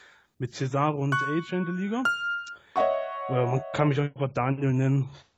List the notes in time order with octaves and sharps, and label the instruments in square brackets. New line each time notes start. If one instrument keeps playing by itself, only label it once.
[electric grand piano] C#6 F#6
F6
[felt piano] C#5 D#5 E5 F#5 C#6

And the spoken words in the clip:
mit Cesaro und AJ in der Liga. Oder man kann mich auch Daniel nennen.